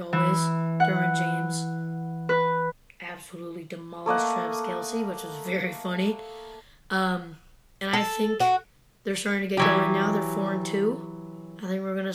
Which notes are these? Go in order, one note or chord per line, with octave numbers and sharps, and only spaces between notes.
E3
F#5
B4
A3 A#3 D#5 F#5
A4
F#4
E3 F#3 G4